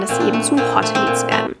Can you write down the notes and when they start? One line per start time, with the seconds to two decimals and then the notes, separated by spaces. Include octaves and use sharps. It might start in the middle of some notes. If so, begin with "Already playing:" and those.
Already playing: A3 F#4
0.09 A#2 C4
0.20 D4
0.33 A3
0.57 A#2 C4
0.82 A3
0.95 C4
1.07 A#2
1.32 A3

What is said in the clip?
dass sie eben zu Hot Leads werden.